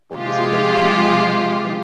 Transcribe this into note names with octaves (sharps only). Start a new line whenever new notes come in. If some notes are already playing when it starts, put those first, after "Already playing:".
C3 F3 G#3 F4 G4